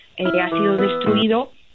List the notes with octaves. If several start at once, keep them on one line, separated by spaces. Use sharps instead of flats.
E4 F6
E3 D6
B3 E6
A2